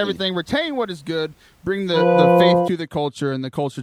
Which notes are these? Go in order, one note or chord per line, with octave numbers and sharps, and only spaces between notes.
F3 B4